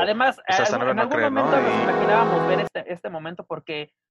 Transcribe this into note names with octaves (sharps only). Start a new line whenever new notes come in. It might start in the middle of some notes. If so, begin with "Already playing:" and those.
E3 G#3 A#3 C4 F#4